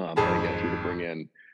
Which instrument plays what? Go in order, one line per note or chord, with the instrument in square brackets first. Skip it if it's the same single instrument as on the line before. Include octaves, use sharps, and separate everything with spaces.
[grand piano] G#1 F2 G#4 A5 B5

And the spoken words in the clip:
Um, and again, if we were to bring in